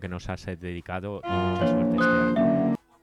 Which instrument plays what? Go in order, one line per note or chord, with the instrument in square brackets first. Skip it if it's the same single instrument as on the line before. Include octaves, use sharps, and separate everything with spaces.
[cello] F#2 F4
[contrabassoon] A#1 [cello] E3 [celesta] C#5
[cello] C5 [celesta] D#6 F#6
[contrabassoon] F#1 [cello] D3 A#3 [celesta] E5